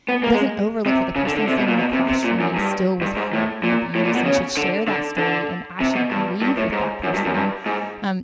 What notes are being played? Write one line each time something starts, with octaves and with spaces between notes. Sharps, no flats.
B3
A#3
G#3
C3
C#3
D3
D3
C3
B2
A#2
B2
C3
C3
A#2
F#2
G2
G2
G#2
A2
A#2
A2
A#2
B2
C#3
D3
D3
D3
C3
B2
G2
G2
A2
G#2
F#2
G2
F#2
G2
G#2